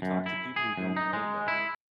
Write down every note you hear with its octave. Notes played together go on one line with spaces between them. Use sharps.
F#2
E4
G#4
F#2
D#4
G#3
E4